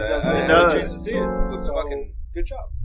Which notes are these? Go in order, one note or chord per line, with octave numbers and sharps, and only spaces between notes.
E3 F#3 B3 C#4 D5
F#3 A#3 C#4 A4 C5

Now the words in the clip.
It I, does I look had a chance to see it. It looks So- fucking good job.